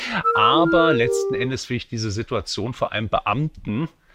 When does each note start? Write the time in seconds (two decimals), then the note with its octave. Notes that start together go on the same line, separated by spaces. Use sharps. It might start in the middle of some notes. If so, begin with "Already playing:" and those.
0.24 A#4 E6
0.32 F6
0.39 E6
0.51 E4
0.64 F6
0.77 A#4
1.03 G4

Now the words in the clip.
Aber letzten Endes finde ich diese Situation vor allem Beamten,